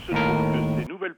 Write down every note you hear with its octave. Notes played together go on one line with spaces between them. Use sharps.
D#2 A2 A#4